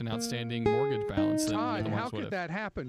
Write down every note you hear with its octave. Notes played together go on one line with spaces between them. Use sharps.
A#3
G#4
D#4
A2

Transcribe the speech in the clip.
in outstanding mortgage balance. Than Todd, how could that happen?